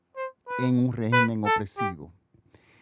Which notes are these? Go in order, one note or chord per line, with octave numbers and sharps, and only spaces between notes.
C5
B4
B4
A4
G4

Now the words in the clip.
en un régimen opresivo.